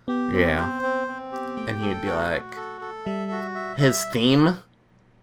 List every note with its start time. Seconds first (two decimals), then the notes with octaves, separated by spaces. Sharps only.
0.08 B3 G4
0.33 C4
0.58 C5
0.82 C4
1.07 C4
1.32 G4
1.56 A3 G5
1.82 A4
2.06 F#4
2.32 F#4
2.56 A4
2.81 A4
3.05 G3 E5
3.31 F#4
3.55 E5
3.80 E5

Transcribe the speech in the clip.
Yeah, and he would be like, his theme.